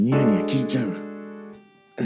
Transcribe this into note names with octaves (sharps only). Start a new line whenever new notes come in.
G#3 D4 F#4 A4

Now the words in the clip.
ニヤニヤ聞いちゃう。